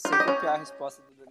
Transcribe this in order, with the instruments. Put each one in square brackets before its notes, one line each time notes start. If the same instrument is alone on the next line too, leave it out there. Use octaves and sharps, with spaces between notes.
[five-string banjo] F4
G4
D#5
C#4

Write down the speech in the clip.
Sem copiar a resposta do Daniel.